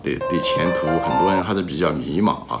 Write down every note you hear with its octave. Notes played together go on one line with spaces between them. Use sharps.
C5
C5
D5
F5
A#5
A5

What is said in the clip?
对对，前途很多人还是比较迷茫啊。